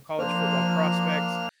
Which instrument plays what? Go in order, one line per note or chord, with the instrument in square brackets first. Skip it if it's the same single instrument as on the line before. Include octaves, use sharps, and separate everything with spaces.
[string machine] F3 [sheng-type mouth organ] A#3 D4 F6 [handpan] C5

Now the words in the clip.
college football prospects